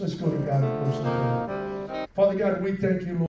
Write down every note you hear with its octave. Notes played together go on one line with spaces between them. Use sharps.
D2 C3 G3 C4 D#4
D3 F3 A3
F2 D#3 A#3 D#4
D2 C3 G3
D#3 G3 C4 D#4